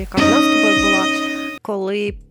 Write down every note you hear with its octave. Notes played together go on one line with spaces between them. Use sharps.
C#4 D#4 D#5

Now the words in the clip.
яка в нас з тобою була, коли